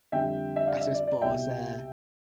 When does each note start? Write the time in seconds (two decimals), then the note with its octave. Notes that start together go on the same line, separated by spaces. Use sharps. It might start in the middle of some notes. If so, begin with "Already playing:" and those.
0.12 F2 D3 G3 E5 G5
0.56 E5
0.67 D5 F5
0.81 E5
0.94 D5
1.07 D5
1.21 C2 B2 G3 E5 G5